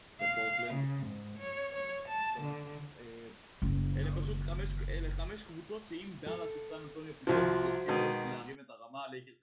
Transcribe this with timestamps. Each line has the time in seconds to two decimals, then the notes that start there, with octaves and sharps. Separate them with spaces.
0.20 F5
0.74 C#3
1.06 G#2
1.37 C#5
1.74 C#5
2.08 A5
2.41 D3
3.62 F#1 D#3
6.26 A4
7.27 C2 F3 F#4 C5 F5
7.88 B2 D#3 G#3